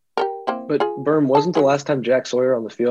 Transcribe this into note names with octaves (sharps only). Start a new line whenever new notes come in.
G4 A4 A#4
A#3 C4 E4
F4 G#4
G#4 A5
F#3 E4 G#4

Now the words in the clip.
But Berm wasn't the last time Jack Sawyer on the field.